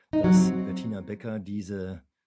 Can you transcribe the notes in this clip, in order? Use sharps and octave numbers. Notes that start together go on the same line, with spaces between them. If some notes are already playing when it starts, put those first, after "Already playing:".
D#4
F#3
C4